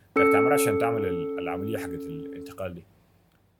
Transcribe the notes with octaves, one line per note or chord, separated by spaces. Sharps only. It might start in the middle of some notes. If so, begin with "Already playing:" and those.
C#4 A4 E6 C#7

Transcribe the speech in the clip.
تعملها عشان تعمل ال- العملية حقت الانتقال دي.